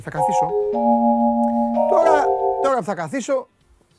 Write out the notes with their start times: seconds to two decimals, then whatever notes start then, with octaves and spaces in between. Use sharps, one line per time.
0.16 C5 F#5 G#5 A#5
0.49 G#4
0.73 A#3 D5 F5 G#5
1.74 D5 D#5 F5 F#5 A#5
2.02 G4 A#4 C5 F5 F#5 A5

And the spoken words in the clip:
Θα καθίσω. Τώρα, τώρα που θα καθίσω,